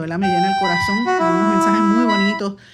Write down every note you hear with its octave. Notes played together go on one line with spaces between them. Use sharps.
G5
B5
F#4
E4
B5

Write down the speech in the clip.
verdad me llena el corazón, unos mensajes muy bonitos,